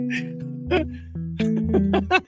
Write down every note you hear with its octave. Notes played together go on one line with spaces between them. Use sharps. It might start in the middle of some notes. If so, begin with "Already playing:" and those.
Already playing: C#3 B3
E3
C#3
E2
E2
E3
E3 A3
E2 A3
G3
E2